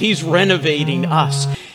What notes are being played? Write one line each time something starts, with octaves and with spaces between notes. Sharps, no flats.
C#3
D#3
F3
D#3
C#3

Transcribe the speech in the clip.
He's renovating us.